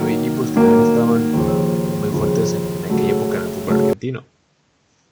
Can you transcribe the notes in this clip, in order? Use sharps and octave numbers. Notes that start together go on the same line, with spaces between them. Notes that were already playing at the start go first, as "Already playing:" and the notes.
Already playing: D#3 F#3 A#3 D#4
D#3 F#3 A#3 D#4
D#2 C#3 F3
D#2 C#3 F3
C#3 F#3 A3
C#3 F#3 A3